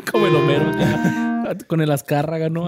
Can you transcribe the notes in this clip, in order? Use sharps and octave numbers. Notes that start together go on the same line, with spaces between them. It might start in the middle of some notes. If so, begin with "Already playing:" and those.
D#3 F4
C3
C#2 D#4
C#2
A#3
A#3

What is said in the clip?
Como el Homero acá con el Azcárraga, ¿no?